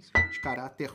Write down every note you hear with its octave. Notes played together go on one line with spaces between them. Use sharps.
B6